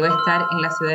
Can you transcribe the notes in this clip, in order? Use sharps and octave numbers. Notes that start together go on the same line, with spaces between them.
E6
C6
F6